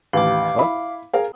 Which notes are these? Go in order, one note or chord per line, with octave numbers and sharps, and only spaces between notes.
A1 D#2 F5 D6
E4 B5
G#4 A#4 F5